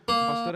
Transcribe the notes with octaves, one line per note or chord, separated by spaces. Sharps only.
A#3